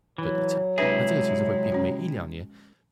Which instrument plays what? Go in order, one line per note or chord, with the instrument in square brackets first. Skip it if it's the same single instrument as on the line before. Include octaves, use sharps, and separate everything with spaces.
[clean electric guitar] E3 [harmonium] F#3
[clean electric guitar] C3 E4 G#4 [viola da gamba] G#3 [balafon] D4 B4 E5
[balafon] C#4 F#4